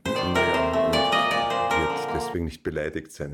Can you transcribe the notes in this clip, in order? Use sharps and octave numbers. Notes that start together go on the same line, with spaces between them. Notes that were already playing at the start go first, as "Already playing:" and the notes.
C5
D#3 D5
C3 A#4
A3 C5
A3
A#2 D5
A#3 D#5
A#2 D5
A#2 C5
F3 A#4
D3
A#3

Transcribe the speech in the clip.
Naja, man wird deswegen nicht beleidigt sein.